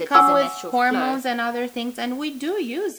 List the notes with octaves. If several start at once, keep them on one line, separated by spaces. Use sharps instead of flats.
F#5 G#5 C#6 D6 E6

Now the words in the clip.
that come there's a with hormones flow. and other things and we do use